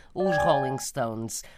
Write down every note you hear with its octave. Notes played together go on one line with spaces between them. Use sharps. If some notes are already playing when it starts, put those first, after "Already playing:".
D5
G5
G#6
G#5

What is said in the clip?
ou os Rolling Stones.